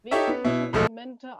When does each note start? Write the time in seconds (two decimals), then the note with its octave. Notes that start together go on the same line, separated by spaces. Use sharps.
0.11 D#4 G4 A4 C#5 E5
0.27 B3
0.45 B2 E4
0.73 D#1 B1 F3 G#3 A3 A4